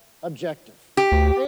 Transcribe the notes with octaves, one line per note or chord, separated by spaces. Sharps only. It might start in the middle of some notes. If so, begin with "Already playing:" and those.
G4
D2